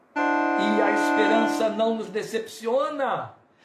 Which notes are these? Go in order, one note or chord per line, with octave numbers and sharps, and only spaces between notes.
D4 E4 C5 D#5 F#5